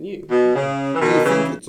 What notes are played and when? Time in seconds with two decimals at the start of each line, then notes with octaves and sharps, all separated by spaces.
0.30 B2
0.54 C#3
0.95 E3
1.01 B2 D#3
1.24 C#3 E3